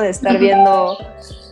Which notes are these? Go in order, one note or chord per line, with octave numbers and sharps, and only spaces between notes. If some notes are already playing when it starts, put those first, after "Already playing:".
D4
G5
D5
E5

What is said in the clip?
De estar viendo